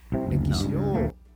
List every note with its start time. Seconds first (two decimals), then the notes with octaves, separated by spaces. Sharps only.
0.12 C2 C3
0.27 F#1 D2
0.60 C#2 G2
0.94 D#1 D2 A3 A#3